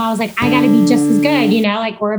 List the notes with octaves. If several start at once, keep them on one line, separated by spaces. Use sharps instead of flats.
D3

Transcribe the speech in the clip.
I was like, I got to be just as good, you know, like we're a